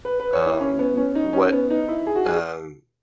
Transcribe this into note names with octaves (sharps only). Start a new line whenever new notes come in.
B4
B4
C#5
E4
C#4
B3
C#4
D#4
C#4
B3
D#4
E4
G#4
F#4
G#4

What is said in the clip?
um, what um,